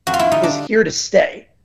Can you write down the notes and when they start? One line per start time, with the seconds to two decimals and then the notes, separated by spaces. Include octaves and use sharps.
0.07 F2 F#4
0.14 F4
0.19 E4
0.31 D3 G3 D#4
0.43 D4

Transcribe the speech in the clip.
is here to stay